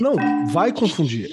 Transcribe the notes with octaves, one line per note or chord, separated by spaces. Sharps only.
A3 D4 F#5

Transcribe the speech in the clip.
Não, cara. vai confundir.